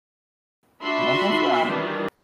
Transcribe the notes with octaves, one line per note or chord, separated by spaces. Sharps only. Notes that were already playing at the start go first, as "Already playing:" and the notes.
D4 F4 F#4 E5 B5 C6
D#3 E3 G3 D4 F4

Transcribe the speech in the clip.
Vamos confiar.